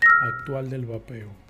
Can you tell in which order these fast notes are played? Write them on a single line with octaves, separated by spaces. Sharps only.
A#6 E6 F6